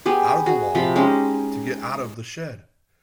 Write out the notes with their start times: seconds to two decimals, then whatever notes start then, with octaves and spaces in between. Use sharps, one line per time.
0.06 B3 G4 G#4
0.46 F#4 G#4
0.75 C3 F3 B5
0.96 G#3 C#4 D#4 G4